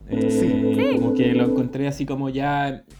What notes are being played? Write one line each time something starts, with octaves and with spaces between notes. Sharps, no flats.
C4 D4 A4 B4